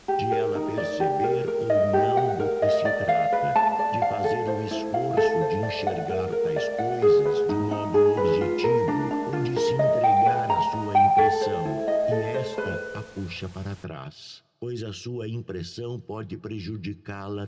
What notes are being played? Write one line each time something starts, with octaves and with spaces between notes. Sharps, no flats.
G4
A#4
D#4
D5
G4
A#4
A#4
D#5
G4
F#5
A#4
D#5
D5
F5
B4
A5
D5
F5
A4
C5
E4
F5
A4
C5
D5
F#5
A#4
A#4
D5
F#5
G#4
B4
D#4
D#4
G#4
B4
F4
A#4
D4
D4
F4
A#4
D#5
G5
B4
A#5
D#5
G5
A4
C5
E4
D#5
A4
C5
B4